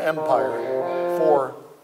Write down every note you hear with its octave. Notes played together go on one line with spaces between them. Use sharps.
D#3
C3
A#2
C3
F3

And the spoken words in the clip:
Empire for